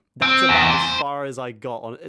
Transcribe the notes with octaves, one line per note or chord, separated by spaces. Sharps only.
C4
E2
C5